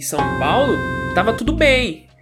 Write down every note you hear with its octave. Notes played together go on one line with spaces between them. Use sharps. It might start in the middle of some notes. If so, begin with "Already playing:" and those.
B1 F2 C3 C#4 C5
A1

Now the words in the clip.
São Paulo, tava tudo bem.